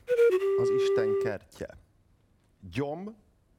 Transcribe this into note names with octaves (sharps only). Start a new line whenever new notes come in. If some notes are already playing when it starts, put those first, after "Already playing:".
B4
A#4
F#4
G4